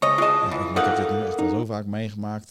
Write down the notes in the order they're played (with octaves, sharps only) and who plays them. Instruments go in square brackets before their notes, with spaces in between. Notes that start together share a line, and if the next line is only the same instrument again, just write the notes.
[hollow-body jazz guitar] C#2 [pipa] C#5 D#5
[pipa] G#3 D#5 [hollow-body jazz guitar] F4 G#4 A5
[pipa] E3
[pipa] G3 D#4 F#5 [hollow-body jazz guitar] A4 A#4 F5
[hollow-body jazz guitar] D#4